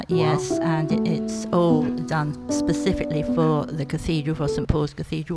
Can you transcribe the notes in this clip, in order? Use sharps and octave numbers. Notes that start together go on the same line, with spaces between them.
F#4
E4
A3
B3
D4
B3
A4